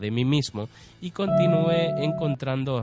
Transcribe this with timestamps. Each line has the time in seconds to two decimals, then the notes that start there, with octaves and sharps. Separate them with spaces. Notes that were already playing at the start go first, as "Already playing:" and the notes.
1.28 D3 F#3 A3 E5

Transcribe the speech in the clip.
de mí mismo y continué encontrando